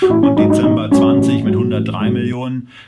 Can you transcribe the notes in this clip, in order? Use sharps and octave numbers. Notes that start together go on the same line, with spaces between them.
F#4
A1 E4
C#4
G#2 F#3 D#4
D#4
A1 D#4
G#2 F#3 C#4
A1
G#2 F#3
A1
G#2 F#3